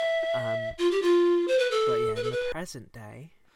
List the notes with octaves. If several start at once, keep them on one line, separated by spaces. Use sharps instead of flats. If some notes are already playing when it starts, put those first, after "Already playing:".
Already playing: E5
F4
G4
F4
C5
B4
A4
B4
A4
B4